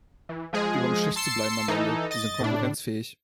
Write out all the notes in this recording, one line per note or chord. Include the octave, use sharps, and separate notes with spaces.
E3
F3 G#3 G#4
A5 C6 E6 C7 C#7
E3 D#4 A4
D#5 A6
A2 D4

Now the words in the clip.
überm Strich zu bleiben am Ende. Die sind konkurrenzfähig.